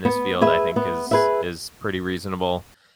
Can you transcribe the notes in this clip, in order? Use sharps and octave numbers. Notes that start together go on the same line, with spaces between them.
B3
G#4 B4 E5
B3
G#4 B4 E5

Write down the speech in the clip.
this field I think is is pretty reasonable.